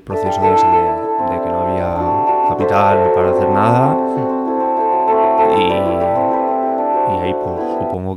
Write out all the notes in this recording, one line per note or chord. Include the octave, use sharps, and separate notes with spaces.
D4 A4 E5
G3
D4 A4 E5
E4
A4 E5
E4
A4 E5
C4
G4 D5
C4
G4
D5
G3
D4 F#4
G3
D4 F#4
D4
A4 C5 E5
D4
A4 C5 E5
F#3
C4 F#4
F#3
C4 F#4
G3
C4 F#4
G3
C4 F#4
C4
E4 A4 C5
C4
E4 A4 C5
F#3
A3 C4
F#3
A3 C4
E4
G4 B4 D5
E4
G4 B4 D5
C4
G4 B4
C4
G4 B4
D4
F#4 C5
D4
F#4 C5
G3
B3 E4 B4
G3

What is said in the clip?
proceso de ese de, de que no había capital para hacer nada. Y, y ahí, pues supongo